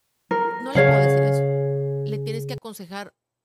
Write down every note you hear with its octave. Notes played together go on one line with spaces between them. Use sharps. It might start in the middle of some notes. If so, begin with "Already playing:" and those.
A#4
C#3 C#4 G#4 C#5 F5 F#5